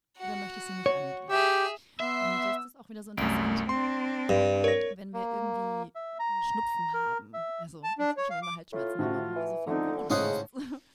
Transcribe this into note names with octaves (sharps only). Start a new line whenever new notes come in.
F#4 F#5
C#5
G4 G#4 E5
B3 E5 C6 E6
C2 F#2 A3 D7
C4 D4 C6
G2
A#4 C#5 A#6
A#3
E5
A#5
A#4
E5
A5
D4
C#5
F5
D6
A2 F4
A2 C3 F#4
E3
D3 F3 A3 C4 D#4
G#1 A2 C#3 G#3 C#4 C5 F#5 D#6